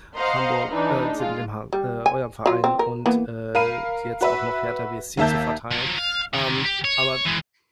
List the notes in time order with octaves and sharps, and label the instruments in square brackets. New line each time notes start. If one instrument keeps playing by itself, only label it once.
[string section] C5 D#5 F5 F#5 A#5 C6
E3 D4 D#4
G#3 F4
[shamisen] G3
G#5
F#3 F4
C4
A#4
E3 A#3 B3
[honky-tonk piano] A#4 F5 B5 D#7
F#4 B4 E5
D#2 A#3 E5 A5 G6
[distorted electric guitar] F3 F#3
F5
D3 D#3
G4
C#5
E3 G#3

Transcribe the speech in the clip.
Hamburg, äh, dem, äh, eurem Verein und äh, jetzt auch noch Hertha BSC zu verteilen. Ähm, aber